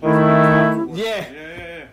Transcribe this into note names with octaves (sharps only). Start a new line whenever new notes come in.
D#3 A3 E4